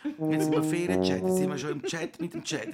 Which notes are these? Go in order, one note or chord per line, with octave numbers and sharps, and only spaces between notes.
D#3
F#2
F#3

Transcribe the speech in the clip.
Jetzt sind wir Ferien-Chat. Jetzt sind wir schon im Chat mit dem Chat.